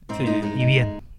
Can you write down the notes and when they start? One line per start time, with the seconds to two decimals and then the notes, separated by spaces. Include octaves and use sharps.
0.09 G#2 C4
0.26 G#3 D#4
0.42 G#3 D#4
0.60 G#3
0.77 G#3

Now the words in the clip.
Sí, Eh. Y bien.